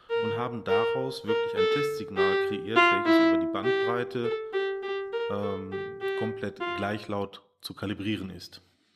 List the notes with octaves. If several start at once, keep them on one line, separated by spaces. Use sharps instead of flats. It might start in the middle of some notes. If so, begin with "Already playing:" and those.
A#4
A#4
A#4
A4
G4
F4
E4
G4
A4
G4
G4
A#4
A4
G4
G4
F4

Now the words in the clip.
und haben daraus wirklich ein Testsignal kreiert, welches über die Bandbreite ähm, komplett gleich laut zu kalibrieren ist.